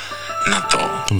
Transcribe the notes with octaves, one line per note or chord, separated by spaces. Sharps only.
D5
E5
E5
D5
A4
G4